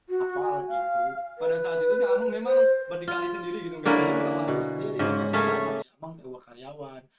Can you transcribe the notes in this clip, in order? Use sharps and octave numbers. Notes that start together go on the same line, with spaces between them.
F#4
G#5
F5
B4
C5
F4
D3 A#3 C#4 E4
B2
G#2 C#3
A3 A#3 C#4 G#4